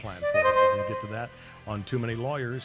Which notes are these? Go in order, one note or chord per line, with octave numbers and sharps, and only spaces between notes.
D5
D#5
C5
C5